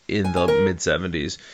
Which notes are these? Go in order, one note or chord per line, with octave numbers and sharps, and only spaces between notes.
G#5
G#5
A#4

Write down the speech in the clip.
in the mid 70s.